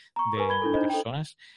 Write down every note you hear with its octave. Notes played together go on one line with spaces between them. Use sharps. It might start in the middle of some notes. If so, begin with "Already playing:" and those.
A#5 C#6
A#4 B4 G#5
B5 G#6 G7
D4 E4 A4
D4 D#4 C5 D#5
A4 G5